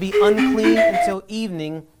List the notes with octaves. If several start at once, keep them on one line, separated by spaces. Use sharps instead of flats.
G#4
C4
E4
E5
F5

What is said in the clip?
be unclean until evening,